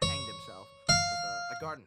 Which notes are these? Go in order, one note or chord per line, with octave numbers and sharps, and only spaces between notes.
C#5
F5